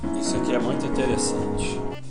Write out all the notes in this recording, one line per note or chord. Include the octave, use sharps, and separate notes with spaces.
G#2 C#4 E4
F#3 B3 D#4
D#3 B3 D#4
G#2 A#3 C#4
C#4
G#2 G#3 B3
D#3
G#2
F#3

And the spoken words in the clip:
Isso aqui é muito interessante.